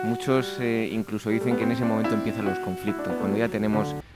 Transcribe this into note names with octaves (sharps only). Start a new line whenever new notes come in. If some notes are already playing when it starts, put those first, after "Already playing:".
Already playing: F#4
G3
G3
A3
B3
C4
D4
E4
F#4
E4
D4
B3
A3
F#3
D3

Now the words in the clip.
Muchos eh, incluso dicen que en ese momento empiezan los conflictos, cuando ya tenemos